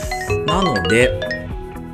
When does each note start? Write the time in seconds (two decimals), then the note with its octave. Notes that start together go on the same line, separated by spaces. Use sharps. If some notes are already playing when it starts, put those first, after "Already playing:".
Already playing: D#5
0.11 F#5
0.21 A#6
0.30 G#4
0.48 D#5 C6
0.62 F#5 C#6
0.76 G#6
0.85 A#4 F#6
1.03 C5
1.22 D#5
1.31 A#6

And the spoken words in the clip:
なので、